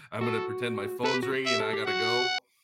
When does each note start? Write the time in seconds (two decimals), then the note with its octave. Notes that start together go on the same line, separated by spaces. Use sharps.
0.21 F#4 A4
1.04 A4 B4
1.14 G4
1.23 F#4
1.33 G4
1.46 E5
1.60 A4
1.73 G4
1.87 F#4 F#5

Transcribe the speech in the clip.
I'm going to pretend my phone's ringing and I got to go.